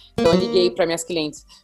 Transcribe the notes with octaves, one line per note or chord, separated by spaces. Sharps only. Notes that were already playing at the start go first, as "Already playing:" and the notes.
A#3
B4
F#3
A#3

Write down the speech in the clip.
Então eu liguei para minhas clientes,